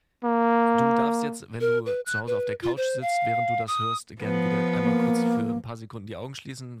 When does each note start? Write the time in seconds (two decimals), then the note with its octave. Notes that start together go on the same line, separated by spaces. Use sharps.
0.24 A#3
1.61 A#4
1.86 B4
2.06 F#6
2.27 B4
2.62 F4
2.77 C5
3.01 F5
3.67 D#6
4.19 F3 B3
4.80 A#3